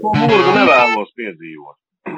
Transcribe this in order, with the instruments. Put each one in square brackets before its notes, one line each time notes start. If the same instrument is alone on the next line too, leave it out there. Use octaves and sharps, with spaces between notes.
[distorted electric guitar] D3
G#4 C#5
C4
D#5
A4